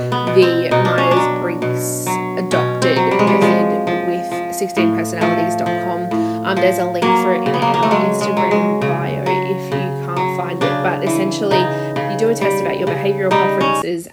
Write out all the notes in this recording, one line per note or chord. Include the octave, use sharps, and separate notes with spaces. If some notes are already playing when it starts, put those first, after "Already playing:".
Already playing: B2
B3
B2
C4
B2 D#4
D4
C#4
D4
F#3
B2
F#3
B2 C#4
C4
F#3
G3
G#3
G3
F3 G#3
F3
F3
A2
F3 A3
F3
A2
F3
F#3 A#3
C#3
B3
A#3
A#3
A3
F#3 G#3
G#3
F#3
G#3
C#3
F#3
C#3
F#3
C#3 D4
E3
C#3 D#4
C#3
G3
C#3
G3 D#4
C#4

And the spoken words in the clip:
the Myers Briggs adopted method with 16personalities.com. Um, there's a link for it in our Instagram bio if you can't find it. But essentially, you do a test about your behavioral preferences